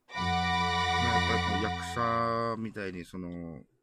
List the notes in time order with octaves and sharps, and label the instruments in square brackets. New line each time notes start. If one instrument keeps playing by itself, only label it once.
[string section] F2 F#5 B5 D6 A#6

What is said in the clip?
ね、やっぱりこの役者みたいに、その、